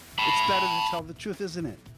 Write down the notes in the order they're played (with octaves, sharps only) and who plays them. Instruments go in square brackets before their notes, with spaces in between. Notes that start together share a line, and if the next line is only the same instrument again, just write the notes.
[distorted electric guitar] A5 B5